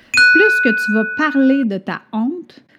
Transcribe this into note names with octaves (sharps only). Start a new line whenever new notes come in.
F#6 D#7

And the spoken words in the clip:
Plus que tu vas parler de ta honte,